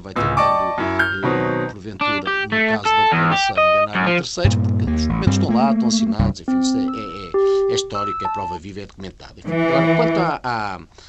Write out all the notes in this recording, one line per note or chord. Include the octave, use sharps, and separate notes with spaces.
D1 C#2 E6
D5 D#5 G5 A5 C#6 D6
F#2 E4
F6 G6
B2 D#3 F#3 C4
D4
G4
A3
A4
E2
G4
D#5
F#2
F3
G2 A#2
D#2 A#3
A1
G2 G3 C4
A3 A#3
C2 G2
C4
E6
G4
E6
A5
E3